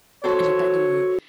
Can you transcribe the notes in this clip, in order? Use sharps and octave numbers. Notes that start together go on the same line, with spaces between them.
F#4 A4 C5 C#5